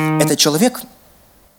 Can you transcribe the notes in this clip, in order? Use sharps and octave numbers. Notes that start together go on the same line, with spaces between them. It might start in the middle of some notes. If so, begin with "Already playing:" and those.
Already playing: D#3